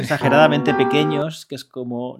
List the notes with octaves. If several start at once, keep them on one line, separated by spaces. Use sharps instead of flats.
B2 A#3
G4